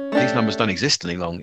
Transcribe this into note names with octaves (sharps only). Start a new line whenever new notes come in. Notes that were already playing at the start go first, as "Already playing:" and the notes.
Already playing: C#4
A3 D4 G4